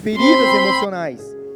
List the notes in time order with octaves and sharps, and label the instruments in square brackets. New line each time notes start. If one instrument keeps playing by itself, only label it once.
[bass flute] C4 [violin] B5 C6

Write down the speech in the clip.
feridas emocionais.